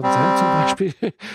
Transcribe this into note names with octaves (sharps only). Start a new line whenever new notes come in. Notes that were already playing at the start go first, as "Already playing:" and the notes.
G3 C4